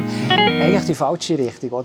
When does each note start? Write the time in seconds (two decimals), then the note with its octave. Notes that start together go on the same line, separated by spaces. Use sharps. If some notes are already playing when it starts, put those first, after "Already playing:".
Already playing: A#2 G#3 D#4
0.30 F#4
0.38 G#4
0.47 F#2 E3 B3 D#4 A#4